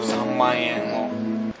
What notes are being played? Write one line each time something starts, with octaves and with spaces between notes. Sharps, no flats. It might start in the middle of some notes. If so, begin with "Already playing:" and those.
Already playing: A3 E4 A4
C#4
D#4
E3
E3
G#3
B3
A2
E4